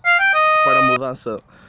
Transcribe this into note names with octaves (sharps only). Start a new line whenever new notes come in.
F5
G5
D#5